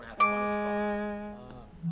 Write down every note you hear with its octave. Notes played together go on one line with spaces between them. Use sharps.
G#3 D6